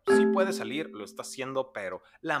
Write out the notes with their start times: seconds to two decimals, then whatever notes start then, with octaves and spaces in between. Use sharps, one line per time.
0.07 A3 C4 G4